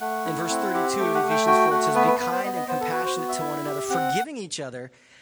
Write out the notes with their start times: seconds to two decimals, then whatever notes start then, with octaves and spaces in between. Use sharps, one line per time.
0.01 A3 F#5
0.25 E4
0.49 C4
0.74 G4
0.98 A3 G5
1.15 F#5
1.22 A3
1.30 G5
1.46 F#4 G5
1.71 A3 F#5
1.95 B3 B4
2.07 B4
2.19 B3 B4
2.32 C5
2.44 B3 D#5
2.56 D#5
2.68 B3 C5
2.81 A4
2.92 F#4 B4
3.05 C5
3.16 B3
3.29 E5
3.41 E4
3.65 G4
3.90 C4 F#5